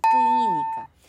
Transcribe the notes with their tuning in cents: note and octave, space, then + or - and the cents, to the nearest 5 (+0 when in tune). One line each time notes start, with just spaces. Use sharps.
A5 +30